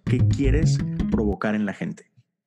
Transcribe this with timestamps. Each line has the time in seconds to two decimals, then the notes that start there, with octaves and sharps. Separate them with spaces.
0.07 A#2
0.19 G#2
0.31 C4
0.44 A1
0.62 C#3
0.79 E3
1.00 G#3
1.12 C#2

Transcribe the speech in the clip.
¿Qué quieres provocar en la gente?